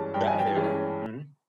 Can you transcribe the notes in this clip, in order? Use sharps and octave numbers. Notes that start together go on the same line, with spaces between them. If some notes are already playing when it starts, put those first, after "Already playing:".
Already playing: G2 E3 G#3 C#4 A5
G2 G5
G#5
G5
E3 G#3 C#4